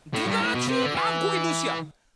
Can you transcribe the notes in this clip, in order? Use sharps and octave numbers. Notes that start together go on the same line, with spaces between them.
A2
G2
A2
B2
C3
D3
E3